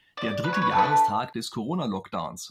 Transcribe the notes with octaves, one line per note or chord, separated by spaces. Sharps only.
D5
B4
C#5
B4
A3 D4 A4 C#5
B4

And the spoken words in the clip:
der dritte Jahrestag des Corona-Lockdowns.